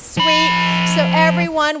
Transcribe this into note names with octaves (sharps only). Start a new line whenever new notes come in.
F3 B5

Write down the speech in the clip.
sweet so everyone